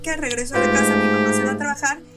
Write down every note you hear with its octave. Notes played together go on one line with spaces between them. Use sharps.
G#2 G#3 A3 F4 G4 B4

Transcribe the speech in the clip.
qué, regreso a la casa, mi mamá se va a trabajar